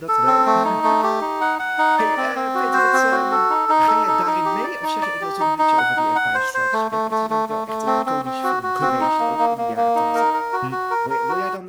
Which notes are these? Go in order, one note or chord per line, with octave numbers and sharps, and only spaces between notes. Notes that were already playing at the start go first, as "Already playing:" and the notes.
A4
C4
A3
D#4
A3
G4
D#4
F#5
F#5
D#4
D5
C4
C4
F#4
C5
C4
F#4
A4
D#4
D#4
A4
D#4
D#4
G4
D5
D#4
D5
G4
D#4
D#4
F#5
D#4
F#5
C5
C5
A3
A3
A3
A3
A3
A3
C4
C4
C4
F#4
F#4
C4
D#4
A#3
A#3
A#3
A#3
D#4
A#4
A#4
F#4
F#4
A#4
A#4
F#4